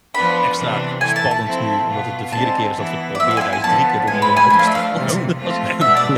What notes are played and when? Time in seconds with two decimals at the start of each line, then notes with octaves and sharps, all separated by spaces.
0.14 F3 B3 D4 B5
0.58 C3 E3 B3 D4
1.01 E3 A3 E4 G#5
1.16 A5
1.31 A5
1.45 F3 A3 C4 E4
1.89 B2 B3 F4
2.32 D3 G#3 C4 A5
2.76 E3 B3 E4
3.15 D5
3.19 F3 B3 E4 E5
3.31 F5
3.37 G#5
3.41 F5
3.53 G#5
3.64 D3 F3 B3 A5
4.07 A2 G#3 B3 G#5
4.22 B5
4.37 G#5
4.50 F3 A3 D4 G#5
4.59 F5
4.67 E5
4.75 F5
4.94 C3 E3 G#3
5.38 F3 A3 C4 F4
5.81 B2 G#3 B3 D4 E5
5.97 D5